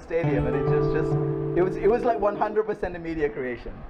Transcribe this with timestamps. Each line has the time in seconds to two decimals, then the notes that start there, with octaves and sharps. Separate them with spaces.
0.24 D3 D4
0.39 A4
0.53 G4
0.67 D3 E4
1.12 D3